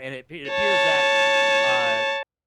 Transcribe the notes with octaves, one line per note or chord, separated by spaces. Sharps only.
C#5 A5